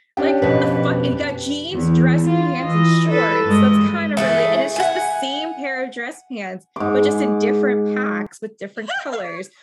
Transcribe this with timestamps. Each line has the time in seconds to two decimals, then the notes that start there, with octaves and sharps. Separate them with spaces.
0.17 C#4 D4 G4
0.42 F2 B2 B4
1.72 E2
2.27 F4
2.63 E3 D#5
3.09 A4 B4
3.45 G2 G#3 D#5
4.17 E3 A3 G#4
4.76 F#5 G#5
6.76 G#2 D6